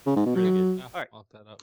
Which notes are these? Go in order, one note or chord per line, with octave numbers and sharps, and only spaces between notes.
C#3
G#2
B2
F#3